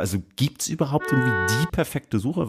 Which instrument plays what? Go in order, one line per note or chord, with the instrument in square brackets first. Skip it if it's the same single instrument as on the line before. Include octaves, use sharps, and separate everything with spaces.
[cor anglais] F#4 [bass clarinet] A4